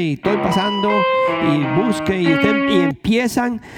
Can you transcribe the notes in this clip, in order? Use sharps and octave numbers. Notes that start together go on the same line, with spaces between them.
C#2
B5
C5
E3
D#3
C#4